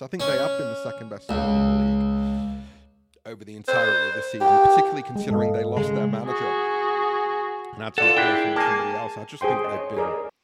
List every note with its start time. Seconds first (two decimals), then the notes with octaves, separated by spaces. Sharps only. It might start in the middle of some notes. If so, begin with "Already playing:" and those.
0.20 C#4
1.29 C#2
3.68 C5
4.41 G4
5.16 G#3
5.30 G#2 A4 D#5 F5
5.77 C#3 G#3
6.25 F#4 G#4
7.98 F4 A4 D5 F#5
8.17 D4 E4 G#4 A#4 E5 G5
8.56 A#3 G#5 A5
9.41 G#4 C5 G5 C6
9.64 D#5
9.76 C#5
9.97 G#4 A#4 D5 D#5